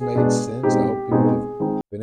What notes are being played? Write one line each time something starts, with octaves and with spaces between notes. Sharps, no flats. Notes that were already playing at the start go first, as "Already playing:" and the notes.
Already playing: G#4
B2 G#3 D4
B2 G#3 C4 D#4 G4
B2 G#3 C4 D#4 G#4
D#3 G#3 C4 D#4